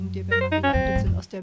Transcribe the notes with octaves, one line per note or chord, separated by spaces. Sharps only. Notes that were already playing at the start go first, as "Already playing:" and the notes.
Already playing: F#2
A#4
C5
D#4
C#4
F2 C4
F#2
G#2
F2